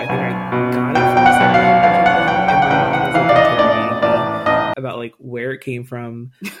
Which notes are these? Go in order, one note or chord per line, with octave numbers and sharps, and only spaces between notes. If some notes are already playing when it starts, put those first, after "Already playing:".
Already playing: G#5
B1
B2
B2 G5
G5
F#5
B1
F5
B1 F5
F#5
B1 G5
G5
F#5
A1 G5
F#5
E3 F5
D5
D#5
A2 D5
A1 D5
A1 D#5